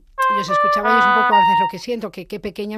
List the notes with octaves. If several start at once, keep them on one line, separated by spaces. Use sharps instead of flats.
C5
D5
B3
A#5